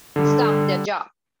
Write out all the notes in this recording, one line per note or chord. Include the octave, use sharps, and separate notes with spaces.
D3 G3